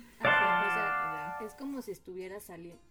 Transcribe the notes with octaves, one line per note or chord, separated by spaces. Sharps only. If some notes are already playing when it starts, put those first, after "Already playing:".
D5 F5 F#5 A5 C6